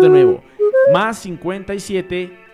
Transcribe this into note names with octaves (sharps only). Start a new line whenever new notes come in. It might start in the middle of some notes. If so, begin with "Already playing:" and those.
Already playing: F#4
G#4
C5
C#5